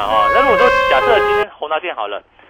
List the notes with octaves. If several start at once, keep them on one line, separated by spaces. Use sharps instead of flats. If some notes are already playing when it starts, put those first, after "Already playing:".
C#5
C5
G#4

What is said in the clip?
哦，那如果说假设今天宏达电好了，